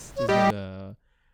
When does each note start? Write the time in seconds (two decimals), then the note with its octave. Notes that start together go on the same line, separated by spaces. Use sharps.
0.16 C#5
0.28 G3 G4 D#5